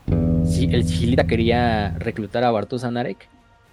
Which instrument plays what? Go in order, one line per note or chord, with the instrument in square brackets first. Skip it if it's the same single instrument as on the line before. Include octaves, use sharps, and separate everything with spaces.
[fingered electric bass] G1 E2